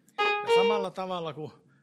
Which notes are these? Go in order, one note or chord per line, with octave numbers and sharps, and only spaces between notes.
G#4
A#4